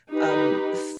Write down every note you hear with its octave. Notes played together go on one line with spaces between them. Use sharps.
D#4 G4 B4